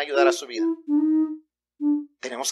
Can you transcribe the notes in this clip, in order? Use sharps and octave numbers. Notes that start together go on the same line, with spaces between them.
F4
E4
D4
D#4
D4